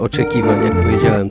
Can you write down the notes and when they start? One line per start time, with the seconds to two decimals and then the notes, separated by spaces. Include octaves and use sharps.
0.13 D3 A#4
0.42 A3 D4 F4 A4
0.72 F2 A4
0.92 G4
1.01 C3 D#3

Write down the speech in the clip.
oczekiwań, jak powiedziałem,